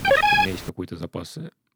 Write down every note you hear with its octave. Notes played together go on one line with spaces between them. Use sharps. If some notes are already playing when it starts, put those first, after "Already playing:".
G5
C#5
D#5
G#5